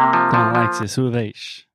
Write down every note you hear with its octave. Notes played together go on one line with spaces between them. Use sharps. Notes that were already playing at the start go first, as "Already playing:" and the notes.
Already playing: C3 A#3
F3
F3
F3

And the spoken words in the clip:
Então, Alexia, sua vez.